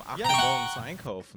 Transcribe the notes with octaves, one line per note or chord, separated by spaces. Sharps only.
F#5 G5 A#5 C#6